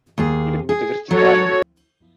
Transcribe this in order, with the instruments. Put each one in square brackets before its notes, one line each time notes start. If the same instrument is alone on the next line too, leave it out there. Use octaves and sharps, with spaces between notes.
[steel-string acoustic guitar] D#2 A#3 G#4
G#4
[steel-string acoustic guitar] F#3 [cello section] F#4 A4 C#5